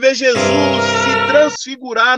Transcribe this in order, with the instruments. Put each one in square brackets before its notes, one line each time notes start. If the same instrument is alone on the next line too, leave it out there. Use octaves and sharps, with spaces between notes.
[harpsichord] G2 C3 G#4 [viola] A#4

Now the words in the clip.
ver Jesus se transfigurar